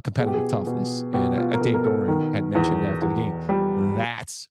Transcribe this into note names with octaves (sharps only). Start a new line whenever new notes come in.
B2 G#4
G4
G#4
B2
B2 G4
F4
A#4
B2 A4
A#4
A4
D#3 A#4
E2
E2
G3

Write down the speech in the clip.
competitive toughness. And uh, Dave Doeren had mentioned after the game, that's